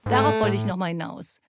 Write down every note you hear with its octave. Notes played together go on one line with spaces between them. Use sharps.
G#2 A3
A2